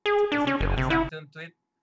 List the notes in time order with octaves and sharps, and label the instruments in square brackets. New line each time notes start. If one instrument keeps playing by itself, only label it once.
[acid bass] G#4
D4
C#4
F#1
C3
E4